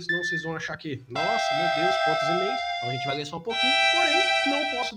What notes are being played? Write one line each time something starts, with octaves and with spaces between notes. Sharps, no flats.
A6
E5 F5 G5
E5 G5